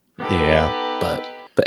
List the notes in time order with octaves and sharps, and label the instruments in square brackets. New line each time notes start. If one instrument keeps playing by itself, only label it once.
[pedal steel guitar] B3 D#4 A4 [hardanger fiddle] G4 B4